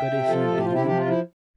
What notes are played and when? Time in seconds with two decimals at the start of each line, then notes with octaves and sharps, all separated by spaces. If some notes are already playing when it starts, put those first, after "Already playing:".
Already playing: E5 G5
0.09 C3
0.28 F3 F4 A4
0.47 C3
0.57 G4
0.65 C3 F4
0.73 E4 G4
0.86 F3 G4
0.98 F4
1.06 F3 E4